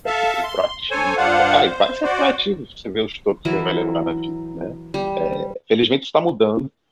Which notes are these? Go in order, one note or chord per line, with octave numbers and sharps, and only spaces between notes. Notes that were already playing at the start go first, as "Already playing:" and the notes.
A4 E5 F5 A5
C6
A4 C5 C#5 G#5
G2 D4 F4 C5 F5 F#5
C5
F#4 C5 D5
E3 F#3 E4 A#4
G3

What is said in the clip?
Quer ser proativo. Ah, e vai ser proativo, você vê os tocos que você vai levar na vida, né? É, felizmente está mudando.